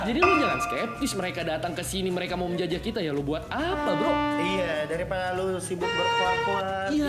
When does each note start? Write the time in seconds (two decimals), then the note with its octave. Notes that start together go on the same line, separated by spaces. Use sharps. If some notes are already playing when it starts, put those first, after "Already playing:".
0.22 F5 D6 D#7 E7
3.72 D4
5.82 A#4 A#5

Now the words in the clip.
Jadi lu jangan skeptis mereka datang ke sini, mereka mau menjajah kita ya lu buat apa, Bro? iya daripada lu sibuk berkuar-kuar Iya.